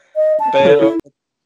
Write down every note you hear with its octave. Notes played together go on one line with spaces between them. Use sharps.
D#5
A5
A4
E4